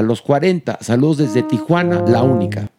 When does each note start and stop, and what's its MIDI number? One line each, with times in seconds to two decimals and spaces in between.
1.20 1.62 63
1.79 2.65 44
1.79 2.46 53